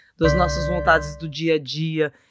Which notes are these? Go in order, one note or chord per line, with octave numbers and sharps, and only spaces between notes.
C2 D3 D5 C6 G6 B6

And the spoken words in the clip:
das nossas vontades do dia a dia,